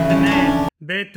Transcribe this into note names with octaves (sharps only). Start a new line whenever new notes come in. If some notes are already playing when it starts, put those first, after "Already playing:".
Already playing: F2 C#3 E3
C#4
C#4
D4